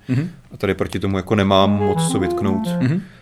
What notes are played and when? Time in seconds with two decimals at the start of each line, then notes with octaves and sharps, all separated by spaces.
1.63 G#3
1.80 G#4
1.95 E3
2.09 C4
2.21 F4
2.44 A3
2.66 F3